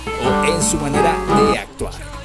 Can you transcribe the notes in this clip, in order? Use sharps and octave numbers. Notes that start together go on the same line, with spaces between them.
A4
D3 G3 D4
A3
F#3 C#4 G4 G#4
E3 G3 G#3 B3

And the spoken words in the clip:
o en su manera de actuar.